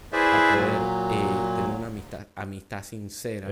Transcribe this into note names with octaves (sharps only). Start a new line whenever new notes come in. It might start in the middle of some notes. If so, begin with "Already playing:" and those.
E4 G#4 B4 C5 D5 E5
A#2 F#3